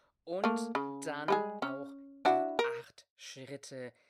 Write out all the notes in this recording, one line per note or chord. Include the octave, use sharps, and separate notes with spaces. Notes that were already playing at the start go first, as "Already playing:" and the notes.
A3 A#3
C#3
G3 G#3 G#4
C#4
D4 E4 F#4
A#4